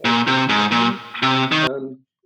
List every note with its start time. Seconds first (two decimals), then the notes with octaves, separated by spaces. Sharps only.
0.05 A#2
0.27 C3
0.49 G#2
0.71 A#2
1.23 C3
1.52 D#3